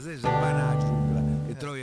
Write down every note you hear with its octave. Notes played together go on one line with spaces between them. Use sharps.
D2 B2 D4 G4